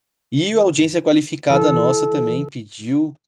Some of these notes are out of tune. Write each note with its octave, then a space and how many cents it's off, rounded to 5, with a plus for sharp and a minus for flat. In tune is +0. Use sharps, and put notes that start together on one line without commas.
E3 +0 A4 -25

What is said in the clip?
E a audiência qualificada nossa também pediu